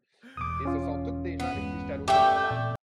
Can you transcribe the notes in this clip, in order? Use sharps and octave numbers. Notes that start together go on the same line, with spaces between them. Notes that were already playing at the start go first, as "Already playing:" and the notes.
E1 E2 D6 D#6
C#4 F4
B3
G1 E2 G#3
A3 G4 E5 G5
A1 A#2 C4 D5